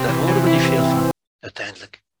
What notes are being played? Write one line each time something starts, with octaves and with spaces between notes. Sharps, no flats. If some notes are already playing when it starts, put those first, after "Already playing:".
Already playing: C3 C4
E3
E3
E4